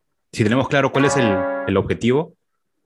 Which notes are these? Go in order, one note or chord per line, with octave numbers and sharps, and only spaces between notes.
C#3 G3 C#4